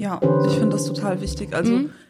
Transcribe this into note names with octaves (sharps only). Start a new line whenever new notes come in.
D3 E3 C#4 G4 B4 C5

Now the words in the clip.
Ja, So. ich finde das total wichtig. Also